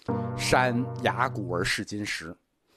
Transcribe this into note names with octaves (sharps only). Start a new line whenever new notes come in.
G2 B2 A#3